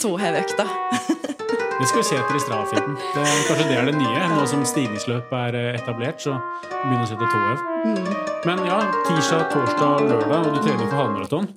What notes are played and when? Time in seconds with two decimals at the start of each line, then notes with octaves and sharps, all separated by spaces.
0.19 G4 B4
0.35 A#4
0.50 B4
0.65 F#4
1.39 A4
1.49 A#4
1.59 G4 B4
1.71 C5
1.83 C5
1.90 D5 D#5
2.06 G#4 C#5
2.17 C5
2.29 B4
2.41 C#5
2.52 G4 C#5
2.75 B4
2.99 F#4 C#5
3.15 C5
3.30 A#4
3.45 E4 B4
3.61 A#4
3.77 B4
3.92 C4 C5
4.04 D5
4.15 C5
4.27 B4
4.38 B3 A#4
4.53 D5
4.61 D#5
4.74 D5
4.85 D#5
4.95 D5
5.78 C4 D#5
6.04 D#5
6.24 F4
6.63 D#5
6.71 F#4 D5
7.18 F4
7.65 E4
7.96 C#5
8.05 D5
8.11 D#4 D#5
8.27 D5
8.43 C#5
8.57 D4 C#5
8.70 C#5
8.81 C5
8.93 A#4
9.04 C#4 G#4
9.16 G4
9.28 F#4
9.39 G4
9.50 D4 F4
9.66 D4
9.77 C4 C#4
9.97 A3 F#4
10.09 D4
10.21 D#4
10.33 E4
10.43 D4 F4
10.55 F#4
10.68 G#4
10.79 A#4
10.90 C#4 C5